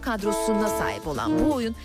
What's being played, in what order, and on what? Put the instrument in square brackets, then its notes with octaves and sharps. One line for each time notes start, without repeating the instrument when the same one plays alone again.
[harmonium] E4 A4
[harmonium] A#2 [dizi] D#4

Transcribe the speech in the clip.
kadrosuna sahip olan bu oyun